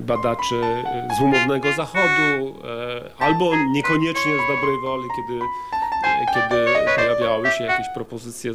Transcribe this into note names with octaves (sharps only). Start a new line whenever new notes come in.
C6
B5
A5
F#5
G#5
F4
F4
F#4
G4 A5
G#4 A#5
B4 C6
C#5 C6
B5
C#6
C6
C6
A#5
B5
A5
A#5
A5
C5 G#5
G5
D5
D5
C#5
D#5
B4 C#5
C5 D5
C#5
G4 E5
F#4 F#5